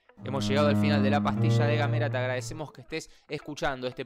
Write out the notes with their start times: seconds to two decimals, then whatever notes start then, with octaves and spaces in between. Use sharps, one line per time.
0.21 G#2
1.35 A#2